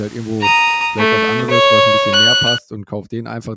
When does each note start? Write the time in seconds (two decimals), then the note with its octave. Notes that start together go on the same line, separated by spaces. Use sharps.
0.41 A#5 D#6
0.99 A3
1.50 C#5
2.13 F#6